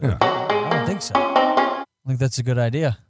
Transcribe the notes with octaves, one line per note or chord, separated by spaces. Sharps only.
F#3
G#3
A#3
C#4 F4
C4 D#4
C#4 F4